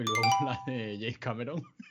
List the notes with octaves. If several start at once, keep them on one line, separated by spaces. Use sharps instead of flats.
D6
C7
G5
B5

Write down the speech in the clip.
Y luego la de James Cameron.